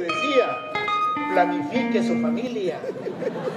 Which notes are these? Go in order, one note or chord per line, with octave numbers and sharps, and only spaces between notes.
D#5
G#4
D#6
D4
A#3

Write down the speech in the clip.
decía, planifique su familia.